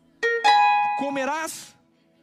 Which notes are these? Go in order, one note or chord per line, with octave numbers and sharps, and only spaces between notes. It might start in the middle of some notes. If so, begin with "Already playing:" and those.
A#4
G#5 A5 B5